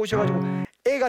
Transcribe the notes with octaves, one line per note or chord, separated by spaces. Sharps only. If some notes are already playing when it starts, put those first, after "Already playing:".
B2
C#3 F#3